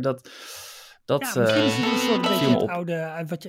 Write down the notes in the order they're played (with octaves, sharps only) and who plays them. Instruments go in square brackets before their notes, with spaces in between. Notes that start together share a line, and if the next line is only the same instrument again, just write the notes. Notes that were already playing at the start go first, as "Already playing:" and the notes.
[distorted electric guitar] F#4 B4 [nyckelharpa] A4
[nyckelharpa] B3 C4 [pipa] A4
[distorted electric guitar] D2 B5 [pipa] A4 E5